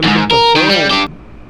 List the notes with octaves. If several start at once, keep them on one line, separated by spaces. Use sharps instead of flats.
E2 G#2
A#4
D#3
G3
D4 G4